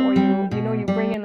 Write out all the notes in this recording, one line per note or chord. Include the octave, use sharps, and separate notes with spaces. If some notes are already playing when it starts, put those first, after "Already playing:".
Already playing: C4
G3
B2
G3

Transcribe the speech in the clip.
or you you know you bring in